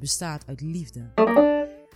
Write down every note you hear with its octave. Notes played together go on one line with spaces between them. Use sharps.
A3
A#3
D4